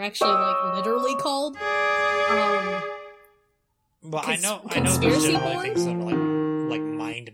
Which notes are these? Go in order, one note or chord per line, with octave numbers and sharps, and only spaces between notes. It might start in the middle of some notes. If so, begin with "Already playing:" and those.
C#5 D#5 G5 E6
G#4 D5
F1
D#3
G5
F3
D#3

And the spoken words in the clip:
actually like literally called. Um But I know I know there's generally board? things that are like like mind